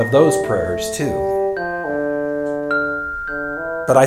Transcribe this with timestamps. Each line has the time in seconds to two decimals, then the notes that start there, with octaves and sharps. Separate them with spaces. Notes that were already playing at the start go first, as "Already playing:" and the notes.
Already playing: A#6
0.14 G3
0.43 A3
0.99 G3
1.56 F3 G6
1.85 D3
2.71 F6
3.28 D3 G6
3.57 E3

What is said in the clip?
of those prayers too. But I